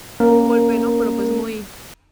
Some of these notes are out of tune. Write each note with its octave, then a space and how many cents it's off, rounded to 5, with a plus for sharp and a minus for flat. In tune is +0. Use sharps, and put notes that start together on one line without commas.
A#3 +10 C#4 +0 A#4 +0